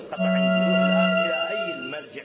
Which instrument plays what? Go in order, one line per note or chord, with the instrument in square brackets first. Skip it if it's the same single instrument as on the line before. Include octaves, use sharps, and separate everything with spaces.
[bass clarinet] F#3 [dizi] E5 [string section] F6